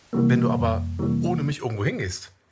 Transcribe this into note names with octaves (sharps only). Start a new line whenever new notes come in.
C3 E3 G3 A#3
F2
C3 E3 G3 A#3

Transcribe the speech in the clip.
wenn du aber ohne mich irgendwo hingehst.